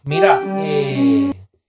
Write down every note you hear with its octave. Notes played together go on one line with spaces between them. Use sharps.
G4
G3
C#4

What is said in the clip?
Mira, eh,